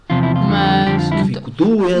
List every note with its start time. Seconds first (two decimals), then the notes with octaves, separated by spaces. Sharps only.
0.10 E2 C3 F3 F4
0.23 E4
0.36 F4
0.48 F2 D3 G3
0.87 F2 D3 F3 G4
0.99 F4
1.12 E4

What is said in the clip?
mas Que não fico tô- doente.